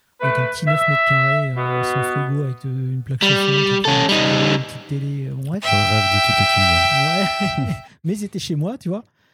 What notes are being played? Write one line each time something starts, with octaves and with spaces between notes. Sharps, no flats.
A3 B4
E5
B2 B3
G3
C#4 A4
G3 D#4
E5 G5